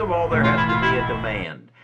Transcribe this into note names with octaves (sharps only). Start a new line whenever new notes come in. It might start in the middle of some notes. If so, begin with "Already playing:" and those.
Already playing: G#1 G#2 E4
B1 A2 E3 A3
F4
E4
F4
E4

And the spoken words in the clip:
of all, there has to be a demand.